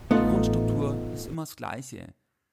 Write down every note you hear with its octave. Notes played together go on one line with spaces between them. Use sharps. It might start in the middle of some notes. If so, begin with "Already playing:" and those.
A1 A3 B3 D#4 F4